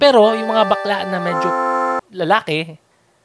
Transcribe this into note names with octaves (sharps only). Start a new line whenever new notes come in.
G4 D5 A5
C4 F4 A4